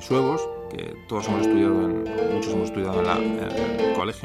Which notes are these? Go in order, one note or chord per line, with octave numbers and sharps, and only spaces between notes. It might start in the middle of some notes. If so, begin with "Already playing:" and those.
Already playing: A#2 F3
G4 A#4
A2 E3 A3
G3
A3
A3
A#3
A3
G3
A2 F3 A3
A3
G3 A#3
C4
G3 A#3
A3 C4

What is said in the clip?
suevos, que todos hemos estudiado, en, o muchos hemos estudiado en, la, en, el colegio